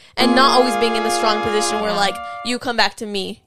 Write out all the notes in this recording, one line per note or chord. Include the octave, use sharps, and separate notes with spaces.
A#3 F4 G#4 D5 F5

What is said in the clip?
and not always being in the strong position where Yeah. like you come back to me.